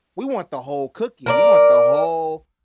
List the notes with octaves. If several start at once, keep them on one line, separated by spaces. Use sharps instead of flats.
A#4 C5 D5